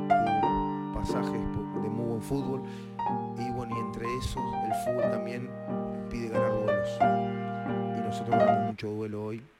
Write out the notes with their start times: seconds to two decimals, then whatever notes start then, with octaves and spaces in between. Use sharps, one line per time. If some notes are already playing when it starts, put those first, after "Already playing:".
Already playing: D3 G3
0.10 F5
0.27 G5
0.43 D3 G3 A#5
1.09 D3 G3
1.74 D3 G3
2.40 A#2 G3
2.99 A#5
3.06 A#2 G3 G#5
3.38 G5
3.71 A#2 G3 C6
4.05 C6
4.37 A#2 G3 A#5
4.53 G5
4.70 F5
4.86 D#5
4.99 D5
5.02 A#2 G3 D#5
5.68 A#2 G3
6.34 A#2 G3 C5
6.68 D5
7.00 A#2 G3 F5
7.66 A#2 G3
8.31 A#2 G3 F5
8.40 D#5
8.47 F5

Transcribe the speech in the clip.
tuvo pasajes de muy buen fútbol y bueno, y entre esos el fútbol también pide ganar duelos. Y nosotros ganamos mucho duelo hoy,